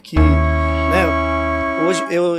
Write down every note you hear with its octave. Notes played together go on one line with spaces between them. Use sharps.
D#2 C#4 E4 C#6